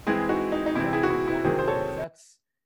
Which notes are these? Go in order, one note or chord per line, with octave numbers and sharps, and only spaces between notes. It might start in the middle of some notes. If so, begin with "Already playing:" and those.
E3 G#3 C4 E4 G#4
D#4 F#4
D#4
D#4
C3 E3 C4 E4
E4 G#4
F#4
E4
E4
C3 D#3 F#3 C4 G#4 C5
C5
A4 C#5